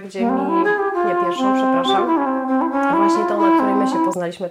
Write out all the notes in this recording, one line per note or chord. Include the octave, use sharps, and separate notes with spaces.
A#3
C4
C#4
E4
G#4
G4
F4
C4
G4
F4
E4
C#4
C4
C4
E4
C#4
E4
F4
E4
C4
E4